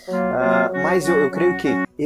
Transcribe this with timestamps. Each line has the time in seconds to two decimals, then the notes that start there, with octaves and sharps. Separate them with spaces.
0.08 F#3 A#3 F4
0.39 F#3 A#3 F4
0.69 F#3 C#4 F#4
1.01 F#3 C#4 F#4
1.32 F#3 C#4 F#4
1.63 F#3 C#4 F#4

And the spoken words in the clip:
Uh, mas eu, eu, creio que,